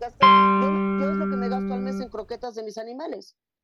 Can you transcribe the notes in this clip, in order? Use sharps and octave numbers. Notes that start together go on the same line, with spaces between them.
G3 C6